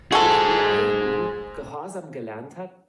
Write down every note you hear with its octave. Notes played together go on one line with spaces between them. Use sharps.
F#4 G#4 A4 C5